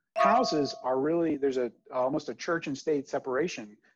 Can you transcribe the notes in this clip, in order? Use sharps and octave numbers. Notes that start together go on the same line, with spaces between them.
E5 F5 C#6 D#6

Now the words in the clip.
houses are really there's a almost a church and state separation